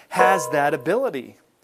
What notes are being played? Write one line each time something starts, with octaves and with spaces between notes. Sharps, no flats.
A#4 B4 D#5 B5 C6